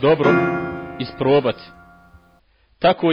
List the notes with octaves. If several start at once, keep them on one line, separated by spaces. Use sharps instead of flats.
F2 C#3 E3 F4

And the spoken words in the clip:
dobro isprobati. Tako